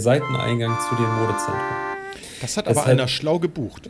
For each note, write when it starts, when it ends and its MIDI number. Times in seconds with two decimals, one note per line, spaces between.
0.20 0.53 69
0.20 0.53 84
0.66 1.93 62
0.66 1.93 65
0.66 1.38 86
1.49 2.12 67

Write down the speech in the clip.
Seiteneingang zu dem Modezentrum. Das hat Das aber hat- einer schlau gebucht.